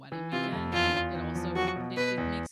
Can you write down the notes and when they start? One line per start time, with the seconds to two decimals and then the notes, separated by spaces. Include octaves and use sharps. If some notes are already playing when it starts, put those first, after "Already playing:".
0.12 E3
0.32 C3 F4
0.52 F2
0.73 E2 F4
0.94 E2
1.15 E2
1.35 F3
1.55 F#3 F#4
1.76 B2
1.96 B2 B4
2.18 E2